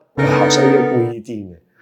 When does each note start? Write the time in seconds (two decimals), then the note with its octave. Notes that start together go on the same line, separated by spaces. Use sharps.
0.18 C#3 B3 D4 D#4 A4 A#4